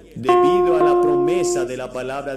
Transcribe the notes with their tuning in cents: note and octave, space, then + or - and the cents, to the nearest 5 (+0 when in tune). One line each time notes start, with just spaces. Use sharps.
F4 +40
F4 +20